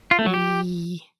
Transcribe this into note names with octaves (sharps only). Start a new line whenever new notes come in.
F4
A3
F#3
G4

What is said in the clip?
y